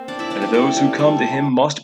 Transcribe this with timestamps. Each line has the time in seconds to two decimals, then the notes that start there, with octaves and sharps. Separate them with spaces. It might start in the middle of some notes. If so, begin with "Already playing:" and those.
Already playing: A#3 C4 C5
0.08 D4 D5
0.19 E4 E5
0.30 D4 D5
0.42 G3 G4
0.54 A3 A4
0.76 G3 G4
0.99 A3 A4